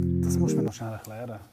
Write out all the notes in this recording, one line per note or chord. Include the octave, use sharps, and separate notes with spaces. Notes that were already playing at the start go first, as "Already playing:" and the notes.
Already playing: F2 C3 F3
D#3 G3 A#3